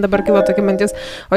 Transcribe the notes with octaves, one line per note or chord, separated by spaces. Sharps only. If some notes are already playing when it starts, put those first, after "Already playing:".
D4
E4
D5
C5
D#5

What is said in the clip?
dabar kilo tokia mintis, o